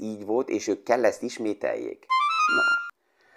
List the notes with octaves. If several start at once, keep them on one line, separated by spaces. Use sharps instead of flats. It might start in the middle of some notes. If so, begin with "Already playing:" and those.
C6
D6
E6
D#6
F6